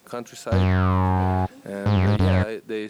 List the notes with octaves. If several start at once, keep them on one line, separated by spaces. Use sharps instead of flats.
F#2
G#2
F#2
G#2
F#2